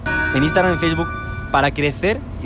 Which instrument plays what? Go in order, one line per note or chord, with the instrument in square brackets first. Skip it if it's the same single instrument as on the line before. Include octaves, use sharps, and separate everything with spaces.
[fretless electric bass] D1 D2 [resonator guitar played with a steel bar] F#3 D#4 [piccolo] D6 [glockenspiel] F#6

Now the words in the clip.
En Instagram y Facebook para crecer,